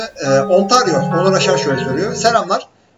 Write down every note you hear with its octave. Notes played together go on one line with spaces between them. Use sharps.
G3 G#4 D#6
C#5 G5
D3 E3 F#3 C5 G#5
A5 C#6 E6 F#6 G#6
G#4 A4 B4 C5 E5 A#5
F#2 F3 A#3 G4 F#6 G6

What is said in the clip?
Ee, Ontario, Onur Aşar şöyle soruyor. Selamlar.